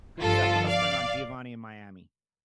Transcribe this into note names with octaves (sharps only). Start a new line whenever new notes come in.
G1 G2 F3 F4 A4
D5 F5